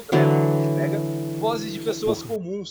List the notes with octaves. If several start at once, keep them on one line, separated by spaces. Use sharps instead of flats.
D3 E3 F#3